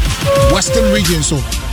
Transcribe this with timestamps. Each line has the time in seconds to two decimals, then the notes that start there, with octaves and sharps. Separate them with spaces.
0.27 C#5
0.67 C5